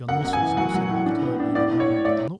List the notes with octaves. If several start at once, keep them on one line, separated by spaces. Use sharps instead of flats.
F#2 F#5
F#2
G#5
E3
F#3 F#5
F#3
A2
D4
B3
D4
A2 D5
A2
C#5
A2
A3 D5